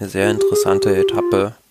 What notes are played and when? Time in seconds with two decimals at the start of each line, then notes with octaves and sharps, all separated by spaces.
0.22 F4
0.36 G4
0.51 G#4
0.65 G4
0.80 G4
0.95 G4
1.10 F4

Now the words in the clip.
eine sehr interessante Etappe